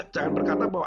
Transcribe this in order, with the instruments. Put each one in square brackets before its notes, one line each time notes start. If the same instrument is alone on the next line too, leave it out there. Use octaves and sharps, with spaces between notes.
[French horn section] G2 F3 G#3 C#4 F4